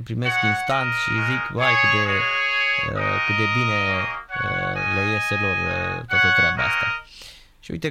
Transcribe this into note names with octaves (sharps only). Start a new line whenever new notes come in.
G#3 F#4 C#5 F#5
A#4 D#5
G#3 C#4 F#4
G#4 C#5
G#3 F#4 G#4 C#5
G#3 D#4 F#4 A#4 D#5
A#3 C#4 F#4
C#5 F#5
A#3 C#4 F#4 D#5 G#5
G#3 D#4 F#4
C#5 F#5
A#3 C#4 F#4 A#4 D#5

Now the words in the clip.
primesc instant și zic, vai cât de, uh, cât de bine uh, le iese lor toată treaba asta. Și uite